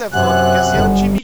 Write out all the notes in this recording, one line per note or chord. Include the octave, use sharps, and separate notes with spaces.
F#2 C3 C5 F#5 G#5 F#6
G1